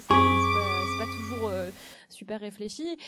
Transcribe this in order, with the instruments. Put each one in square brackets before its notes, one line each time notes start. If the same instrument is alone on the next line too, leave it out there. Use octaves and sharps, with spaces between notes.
[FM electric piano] F#2 C4 B6 [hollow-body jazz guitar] G#4 [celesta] C#6 [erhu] D6